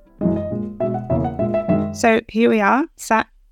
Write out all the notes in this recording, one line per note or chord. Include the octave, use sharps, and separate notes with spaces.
F#2 E3 G#3 D#5
D#5
A#2 G#3
B2 G#3 E5
F#5
E2 C#3 E3 A#3 E5
F#5
A#2 G#3 E5
E5
F#2 D#3 G#3 E5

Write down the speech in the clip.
So here we are, sat